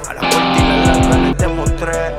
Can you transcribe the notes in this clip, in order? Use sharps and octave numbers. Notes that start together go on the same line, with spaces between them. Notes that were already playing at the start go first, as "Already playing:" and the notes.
F2 C3 D5 G#5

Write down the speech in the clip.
A la corta y la larga les demostré